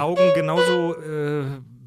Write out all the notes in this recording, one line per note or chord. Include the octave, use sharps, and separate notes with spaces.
C#5
B4